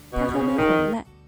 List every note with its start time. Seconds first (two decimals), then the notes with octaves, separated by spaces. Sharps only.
0.13 B2
0.28 B2
0.35 C#3
0.58 D#3